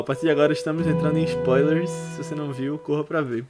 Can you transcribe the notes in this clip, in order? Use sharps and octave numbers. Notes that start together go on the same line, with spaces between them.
B4
E2 C#3 F#3 B4
E3 E4 F#4